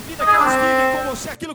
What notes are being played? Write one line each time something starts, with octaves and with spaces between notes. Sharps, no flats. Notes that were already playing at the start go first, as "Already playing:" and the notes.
D#5
G#4
E4
D4
C4